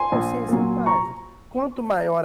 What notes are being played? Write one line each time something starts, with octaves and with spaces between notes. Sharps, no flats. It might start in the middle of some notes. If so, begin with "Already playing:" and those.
Already playing: G#5 C6
A#1
A#2 F#3
A#5 C#6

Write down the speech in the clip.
consciência em paz. Né? Quanto maior